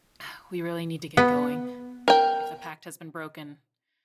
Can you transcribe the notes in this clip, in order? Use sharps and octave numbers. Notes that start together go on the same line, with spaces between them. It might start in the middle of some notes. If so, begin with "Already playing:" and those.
B3
A#4 G5